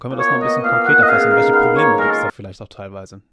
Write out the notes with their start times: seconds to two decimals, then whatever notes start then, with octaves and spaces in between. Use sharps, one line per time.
0.10 A#2
0.19 B2 C#5
0.41 B2 D#5
0.64 A#2 F5
0.86 B2 F#5
1.03 D#5
1.08 C#3 F5
1.31 D#3 F5
1.53 B3 F5
1.76 A#3 C#5
1.98 G#3 A#4
2.11 F4